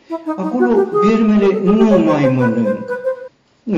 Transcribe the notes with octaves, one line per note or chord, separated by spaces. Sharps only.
E4
D#4
D#4
F#4
G4
G#4
A#4
A4
G#4
G4
C#5
C5
C5
B4
C5
B4
C5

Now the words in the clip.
Acolo viermele nu mai mănâncă. Nu